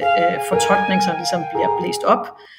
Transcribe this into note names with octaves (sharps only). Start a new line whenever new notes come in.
G#4 F5
F5
G#5
A#4 G#5
G5
F5
G5
G#4 A#5
G#4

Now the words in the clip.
øh, fortolkning, som ligesom bliver blæst op,